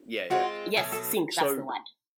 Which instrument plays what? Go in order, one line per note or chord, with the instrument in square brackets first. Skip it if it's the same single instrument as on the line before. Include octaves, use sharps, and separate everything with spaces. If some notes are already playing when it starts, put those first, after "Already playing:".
[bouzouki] G#3 C4 F4 [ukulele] F#4
[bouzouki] B2 F#3 A3 [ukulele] G#4
[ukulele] A4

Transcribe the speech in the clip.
Yeah, yeah. yes, sync, that's the word.